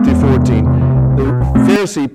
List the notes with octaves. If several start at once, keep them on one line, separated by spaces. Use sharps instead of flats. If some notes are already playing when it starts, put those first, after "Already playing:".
Already playing: G#3 B3
E2
C3
C3
E2
C3
C3
C2
C2
B2
C2
B2 A3 C4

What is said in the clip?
through 14. The Pharisee